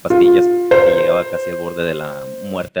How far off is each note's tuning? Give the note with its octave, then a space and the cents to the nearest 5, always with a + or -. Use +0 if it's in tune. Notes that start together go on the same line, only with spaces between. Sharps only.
F4 +15
C5 +5